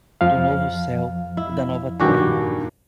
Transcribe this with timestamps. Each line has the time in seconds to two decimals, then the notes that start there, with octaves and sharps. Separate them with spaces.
0.21 F2 F3 F5
1.37 E4
2.00 G2 A#2 D#3 F#4 G4 G#5